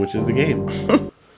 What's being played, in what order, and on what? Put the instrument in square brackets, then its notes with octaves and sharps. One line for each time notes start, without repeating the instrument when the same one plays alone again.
[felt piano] F#1 D3 G3 A#3 F4 G4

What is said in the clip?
which is the game.